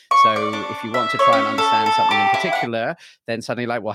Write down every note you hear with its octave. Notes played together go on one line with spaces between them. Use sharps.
C#6
D5
D4
E5
C#5
C#4
A4
A4
G4
E4
F#5